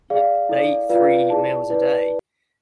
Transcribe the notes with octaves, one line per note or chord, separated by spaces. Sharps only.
G#4 D5 F5
E4 A4 D5
F4 B4 D5 F5
E4 G#4 D5 A5
E4 B4 D5